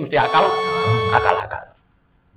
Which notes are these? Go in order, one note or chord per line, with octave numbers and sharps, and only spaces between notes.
A4 C#6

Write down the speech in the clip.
mesti akal akal-akal.